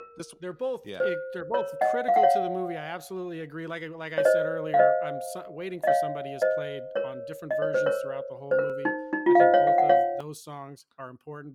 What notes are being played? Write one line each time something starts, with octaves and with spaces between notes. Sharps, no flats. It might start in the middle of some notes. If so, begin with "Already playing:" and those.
Already playing: A#4
C5
A#4 C#5
D#5 F#5
F5
F#5
C#5 F5
C#5
C5 D#5
F5
C5 D#5
D#5
C#5 F5
C5 D#5
A#4 C#5
D#5
C#5
C5
A#4 C#5
C5
A#4
D#4
D#4
F4
F5
C5 D#5
C#5 F5
F5
F#5
C#5 F5